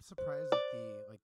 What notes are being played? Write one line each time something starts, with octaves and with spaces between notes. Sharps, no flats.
C5
D5